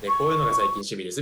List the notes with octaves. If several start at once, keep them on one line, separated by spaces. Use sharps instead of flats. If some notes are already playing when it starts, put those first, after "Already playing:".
C#6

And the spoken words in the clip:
で、こういうのが最近趣味です。